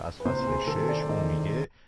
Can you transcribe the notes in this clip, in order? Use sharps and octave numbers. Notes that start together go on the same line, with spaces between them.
B4
C3 C5
G#4
D#3 A4
D5
D#3 D#5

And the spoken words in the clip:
از فصل شش اون میگه